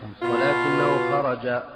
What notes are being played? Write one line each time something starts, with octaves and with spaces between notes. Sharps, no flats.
B2 F4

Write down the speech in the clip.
ولكنه خرج